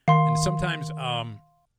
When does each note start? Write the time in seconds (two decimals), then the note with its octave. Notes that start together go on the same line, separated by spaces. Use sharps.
0.08 D#3 F5 C6